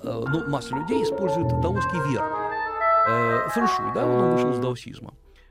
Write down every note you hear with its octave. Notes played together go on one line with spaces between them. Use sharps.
A#3
F6
A#5
A4
C#5
A5
E1
C5
A#4
D#4
G#4
A5
A4
E5
C5
D#5
G#5
F#4
B2